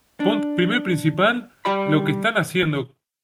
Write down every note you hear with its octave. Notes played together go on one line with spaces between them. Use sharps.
D4
G3 G4 D5 B5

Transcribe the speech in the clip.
Primer principal, lo que están haciendo